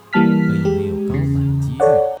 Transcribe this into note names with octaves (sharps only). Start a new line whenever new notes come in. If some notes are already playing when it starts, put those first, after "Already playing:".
E3 G3 A#3 A5 F6 B6
G#3 G4
E2 C#3
A4 C#5 D5 F#5